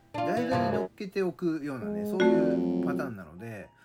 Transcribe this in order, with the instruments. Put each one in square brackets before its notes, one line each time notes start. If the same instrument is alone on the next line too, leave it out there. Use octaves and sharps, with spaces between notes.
[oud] D4 F4
E3
[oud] G2 C3 E3 [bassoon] F3
[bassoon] F#2
[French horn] G#3
[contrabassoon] F2 [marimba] A3 F#4 [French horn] D5
[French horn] F#3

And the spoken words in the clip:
台座に乗っけておくようなね、そういうパターンなので、